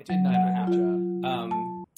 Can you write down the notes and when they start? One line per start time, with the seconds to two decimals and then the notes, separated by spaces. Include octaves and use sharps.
0.10 F#3
0.34 F#5
0.67 F4
1.51 A5